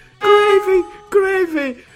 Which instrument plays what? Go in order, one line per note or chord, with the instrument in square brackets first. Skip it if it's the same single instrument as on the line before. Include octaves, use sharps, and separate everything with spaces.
[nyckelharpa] G#4